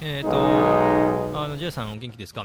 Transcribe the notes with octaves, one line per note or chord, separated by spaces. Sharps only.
B1 G#3 D#4